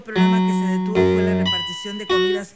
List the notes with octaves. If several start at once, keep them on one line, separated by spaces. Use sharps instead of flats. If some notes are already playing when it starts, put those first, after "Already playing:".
F#3
F#2
B5
F#4